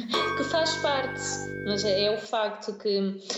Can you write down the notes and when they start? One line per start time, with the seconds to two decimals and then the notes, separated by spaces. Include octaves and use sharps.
0.14 G1 F4 A4 C#6 G6 C#7